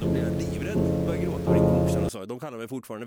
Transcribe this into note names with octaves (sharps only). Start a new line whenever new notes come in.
F2 C#3 E3 A3
F2 C#3 E3 A3
F2 C#3 E3 A3